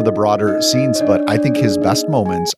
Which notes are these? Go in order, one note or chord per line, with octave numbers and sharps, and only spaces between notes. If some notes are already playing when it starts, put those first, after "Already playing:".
Already playing: C#4 D#4 F4 A4 D#5
D#4 D#5
D#4 D#5
C#5
D4 D5
C#5
D4 D5
A#3 D4 D#4 G#4 D5
D#4 D#5
G#4 G#5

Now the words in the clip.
of the broader scenes, but I think his best moments